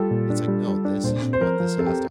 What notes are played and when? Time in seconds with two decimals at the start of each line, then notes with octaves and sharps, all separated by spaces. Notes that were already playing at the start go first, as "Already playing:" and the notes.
Already playing: G3 F4 G4 A4
0.11 A#2
0.30 D4
0.48 G3
0.68 G3
0.85 D4
1.04 A#2 C5
1.23 C4
1.33 C5
1.41 F3 A#4
1.60 F3
1.78 C4 A4
1.87 G4